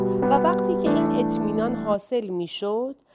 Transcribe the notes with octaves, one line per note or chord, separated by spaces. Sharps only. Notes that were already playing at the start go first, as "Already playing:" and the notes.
Already playing: B2 G3 B3
B2 G3 B3
E3 A3 D4 A4